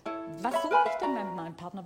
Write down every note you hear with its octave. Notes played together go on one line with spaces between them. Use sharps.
E4 A4 C#5
C#5 E5 B5
A#4 B4 G#5 B5
E5 F5
F#4 D5 A#5